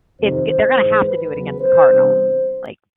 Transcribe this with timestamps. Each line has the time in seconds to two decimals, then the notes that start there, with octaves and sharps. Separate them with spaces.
0.19 F2 C3 D#3 C5
0.47 C5
0.76 G#2 E3 G#3
1.03 B4
1.33 E2 C#3 F#3 B3
1.60 C5
1.89 C3 E3 G3 B3 D4 C5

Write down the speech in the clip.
it's they're going to have to do it against the Cardinals. Like